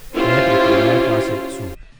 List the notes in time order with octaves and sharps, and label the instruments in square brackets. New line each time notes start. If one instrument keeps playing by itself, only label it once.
[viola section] C#4 E4 F4 G4 C5